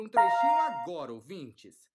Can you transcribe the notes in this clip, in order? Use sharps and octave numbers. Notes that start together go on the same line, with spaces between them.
F5 A#5